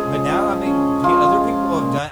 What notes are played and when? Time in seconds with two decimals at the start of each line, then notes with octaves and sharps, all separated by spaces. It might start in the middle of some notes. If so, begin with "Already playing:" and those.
Already playing: F3 G#3 C#4 G#4 C#5
0.29 F3
0.66 C#4
1.03 F3 F4
1.40 G#3
1.78 A#2